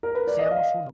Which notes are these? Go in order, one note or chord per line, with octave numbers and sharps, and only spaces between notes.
A#4
B4
D5
D#5
F5